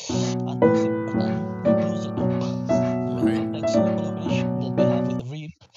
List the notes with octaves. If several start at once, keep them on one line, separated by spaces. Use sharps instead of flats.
B2 F#3
A2 E3 B4
A2 F#3
A2 F#3 D5
B2 F#3
B2 F#3 E5
A2 E3
E5
A2 F#3 D5
B2 F#3
B2 F#3 D5